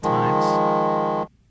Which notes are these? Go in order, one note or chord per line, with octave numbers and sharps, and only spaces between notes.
D#3 F3 G#3